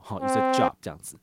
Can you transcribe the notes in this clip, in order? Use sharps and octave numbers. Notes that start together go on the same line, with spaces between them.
C4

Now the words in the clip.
好，is a job 这样子。